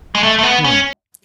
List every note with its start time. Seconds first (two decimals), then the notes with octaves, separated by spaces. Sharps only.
0.15 G#3
0.23 A3
0.39 A3
0.43 B3
0.64 C#4